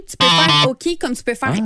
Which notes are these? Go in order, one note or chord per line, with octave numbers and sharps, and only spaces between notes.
F3
E3
D3